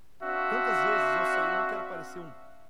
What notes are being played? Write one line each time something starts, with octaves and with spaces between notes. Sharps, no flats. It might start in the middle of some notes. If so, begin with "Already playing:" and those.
C4 D4 F#4 E5 F5